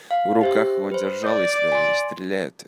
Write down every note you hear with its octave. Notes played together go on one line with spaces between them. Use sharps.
F5
G4 C5 E5
B4 C5
D5 D6 G6
G#5 C6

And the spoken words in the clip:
в руках его держал, если он не стреляет.